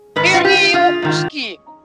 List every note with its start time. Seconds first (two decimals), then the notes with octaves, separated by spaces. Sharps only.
0.16 G#2 D#3 B4
0.34 F4
0.45 G4
0.74 F4
1.02 G#2 D#3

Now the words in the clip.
Вернее, его куски.